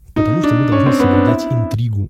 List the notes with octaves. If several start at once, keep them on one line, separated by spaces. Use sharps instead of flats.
D#4
D4
C#4
C4
B3
D4
E4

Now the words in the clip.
потому что мы должны соблюдать интригу.